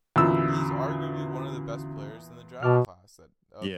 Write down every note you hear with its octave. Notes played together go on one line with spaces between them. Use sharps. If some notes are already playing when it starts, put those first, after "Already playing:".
E2 A#2 D3 C#4 F#4 E6
B2 A5 D6 F6